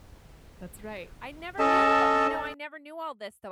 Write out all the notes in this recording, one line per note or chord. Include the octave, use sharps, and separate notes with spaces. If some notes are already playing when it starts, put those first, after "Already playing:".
C#4 A4 D#5 A5